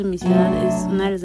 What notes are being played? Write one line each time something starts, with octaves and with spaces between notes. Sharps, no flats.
C3 F#3 A3 B3 D4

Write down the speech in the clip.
en mi ciudad, es una de las